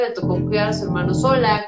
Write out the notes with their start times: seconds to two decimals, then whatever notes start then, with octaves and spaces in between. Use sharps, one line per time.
0.23 F1
0.38 F1
0.54 F1
0.70 F1
0.87 D#2
1.02 F1
1.18 F1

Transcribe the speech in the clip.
le tocó cuidar a su hermano sola,